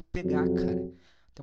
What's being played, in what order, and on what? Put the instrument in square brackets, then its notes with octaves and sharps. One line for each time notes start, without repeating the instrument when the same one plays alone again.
[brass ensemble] F2 C3 F#3